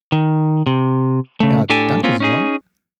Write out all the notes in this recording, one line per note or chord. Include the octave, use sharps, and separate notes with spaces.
D#3
C3
C#3 A3
A2 D4 G4 A4 G#5
A#3 C4 C#4 F4
C#4 D#4 G#4